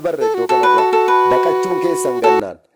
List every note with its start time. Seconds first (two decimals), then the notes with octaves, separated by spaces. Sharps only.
0.20 A4
0.34 F#4
0.49 F#4 A4
0.63 B4
0.78 A4
0.93 A4
1.08 B4
2.24 F#4 A4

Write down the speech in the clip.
barra iddoo kanarraa baqachuun keessan gannaan